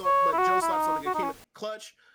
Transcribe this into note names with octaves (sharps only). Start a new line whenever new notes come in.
C#5
E4
F#4
E4
D#4
F#4
D#4
C#4